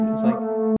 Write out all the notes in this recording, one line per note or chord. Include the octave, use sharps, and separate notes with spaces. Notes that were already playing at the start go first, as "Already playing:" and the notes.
Already playing: A3
A#3
A3